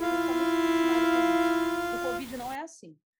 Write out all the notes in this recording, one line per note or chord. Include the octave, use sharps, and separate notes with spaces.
E4 F4 F5